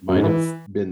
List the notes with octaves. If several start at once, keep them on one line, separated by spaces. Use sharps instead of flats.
F#2
G#2
E3